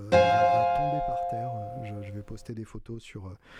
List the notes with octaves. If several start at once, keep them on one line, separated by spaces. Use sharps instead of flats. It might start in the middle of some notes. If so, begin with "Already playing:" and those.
C5 F5 G#5